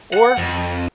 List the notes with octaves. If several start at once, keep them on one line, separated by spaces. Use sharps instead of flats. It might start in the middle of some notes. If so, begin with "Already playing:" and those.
F#5
F2